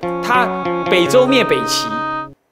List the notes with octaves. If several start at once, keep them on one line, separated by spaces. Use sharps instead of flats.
F3 C#4
F#3
F3
F3
C#3
D#4
D#4